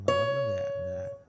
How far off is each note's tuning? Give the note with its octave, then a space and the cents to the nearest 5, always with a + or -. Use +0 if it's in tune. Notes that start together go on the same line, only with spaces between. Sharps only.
C#5 +15